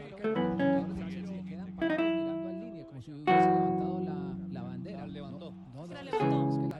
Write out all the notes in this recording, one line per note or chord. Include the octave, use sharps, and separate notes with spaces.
A3
F#2 E3 B3
C#4
E4
D#4
E4
F#2 E3 F#4
A4
C#2 C#3 E3 G#4